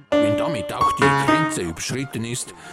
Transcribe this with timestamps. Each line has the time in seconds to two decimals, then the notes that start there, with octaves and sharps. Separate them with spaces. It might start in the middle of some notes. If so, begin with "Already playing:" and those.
0.12 D4
0.81 C#6
1.02 C#3
1.28 D#4